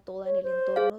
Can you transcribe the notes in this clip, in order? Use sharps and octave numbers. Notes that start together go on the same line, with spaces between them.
C#5
C5
G#4 F5